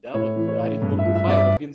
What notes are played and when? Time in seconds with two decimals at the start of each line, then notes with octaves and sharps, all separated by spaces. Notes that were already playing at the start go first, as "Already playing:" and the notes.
0.14 A2 C#5
0.36 E3
0.48 C#5
0.59 A2
0.82 G2
0.99 E5
1.05 F3
1.16 E5
1.27 G2 D5
1.33 E5